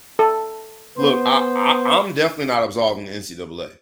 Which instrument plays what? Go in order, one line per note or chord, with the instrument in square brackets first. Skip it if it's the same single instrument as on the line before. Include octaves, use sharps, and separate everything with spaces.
[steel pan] A4
[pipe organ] B3 C5